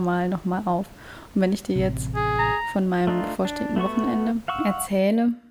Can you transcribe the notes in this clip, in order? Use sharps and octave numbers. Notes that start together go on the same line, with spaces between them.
A1 C3
G#4
A#5
A3 D4 D#4 F4
D4
A3 B3 F#4 C#6
F5 F#5 C#6 E6